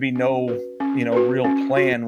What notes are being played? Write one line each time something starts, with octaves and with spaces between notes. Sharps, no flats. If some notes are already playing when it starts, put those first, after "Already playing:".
C#4
F#4 B4
C#4
F#4 B4
C#4
F#4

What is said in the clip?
be no you know real plan